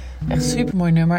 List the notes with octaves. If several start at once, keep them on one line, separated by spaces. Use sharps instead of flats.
D#3
B3
D3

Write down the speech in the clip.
Echt super mooi nummer.